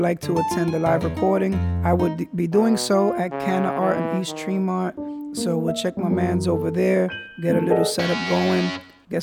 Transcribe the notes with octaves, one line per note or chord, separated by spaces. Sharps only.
D3
A5
F4
G#5
C#3
E2
D#4
F2
D#4
B2
F4
C#3
E3
D#3
D4
A#3
E5
G3
F#2
A4
G6 D#7 F#7
D#3 A3
G#4 A4 D5 D#5 F#5
F#2 C#4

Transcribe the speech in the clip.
like to attend the live recording. I would be doing so at Canna Art in East Tremont. So we'll check my man's over there, get a little setup going, get